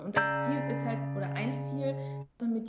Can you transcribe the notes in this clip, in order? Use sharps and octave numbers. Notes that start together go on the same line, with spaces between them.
C#3 D5 A#5 E6 G6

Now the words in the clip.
Und das Ziel ist halt, oder ein Ziel, dass man mit